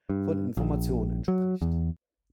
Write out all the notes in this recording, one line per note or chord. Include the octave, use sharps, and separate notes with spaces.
G2
A#1
F#3
E2